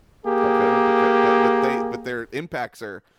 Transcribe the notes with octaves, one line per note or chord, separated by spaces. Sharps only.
A#3 G4 G#4